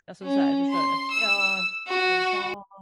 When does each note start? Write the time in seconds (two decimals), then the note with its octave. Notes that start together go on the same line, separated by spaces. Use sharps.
0.23 C#4
0.69 C6
1.11 E6
1.87 F#4